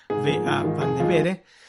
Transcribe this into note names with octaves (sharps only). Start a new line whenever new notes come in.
G#2 G#4
F3 A#3 G#4
G#2 F4
D#3 G#3
F2 G#4
F3 G#3 F4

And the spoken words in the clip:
V.A. Van de Vere,